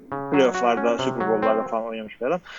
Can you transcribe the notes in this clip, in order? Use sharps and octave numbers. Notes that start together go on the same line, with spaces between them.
C#3
F#3
F#4
C#4
C3
F#3
C4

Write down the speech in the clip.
playofflarda, Super Bowl'larda falan oynamış bir adam.